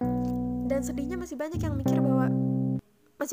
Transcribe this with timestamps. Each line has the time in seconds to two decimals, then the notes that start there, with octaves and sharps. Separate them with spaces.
0.01 B1 B3
1.54 D#2 G#2
1.86 C3 G3 C4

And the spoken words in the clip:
Dan sedihnya masih banyak yang mikir bahwa masih